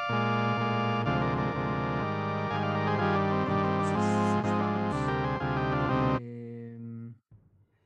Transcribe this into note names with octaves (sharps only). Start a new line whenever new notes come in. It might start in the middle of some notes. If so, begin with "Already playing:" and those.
Already playing: D5 F5
A#2 G#3
A#2 G#3
D2 C3 F3 G#3 D5 F5
A#4 D5
A#4 D5
D2 C3 F3 G#3
G#2 D#3 G3
G#2 D#3 G3 F5 G#5
D5 F5
A#4 D5
G#4 C5
G2 D#3 G3 F4 G#4
D4
C4
G2 D#3 G3 D4
C4
D4
G#2 F3 G#3 C4
G#2 F3 G#3 C4 D#4
D4
C4
D2 C3 G3 D4
G4 A#4
G#4 C5
D2 C3 G3 F4 G#4
D#4 G4
D4 F4
D2 C3 G3 C4 D#4